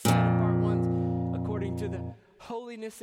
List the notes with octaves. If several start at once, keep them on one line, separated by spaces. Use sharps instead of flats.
F2 A#2